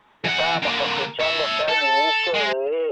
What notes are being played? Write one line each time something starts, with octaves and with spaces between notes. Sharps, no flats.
E3 F#5
D3 A#3
C#5 E5
A4
G#3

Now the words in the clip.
estábamos sospechando ya el inicio de